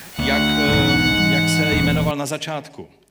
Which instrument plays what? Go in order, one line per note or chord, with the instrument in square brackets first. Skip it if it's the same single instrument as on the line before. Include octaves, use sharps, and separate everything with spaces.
[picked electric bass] D2 [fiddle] F#5
[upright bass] B1 E2 [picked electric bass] G#2
[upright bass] E3 G3
D#1 E2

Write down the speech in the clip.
jak, eh, jak se jmenoval na začátku,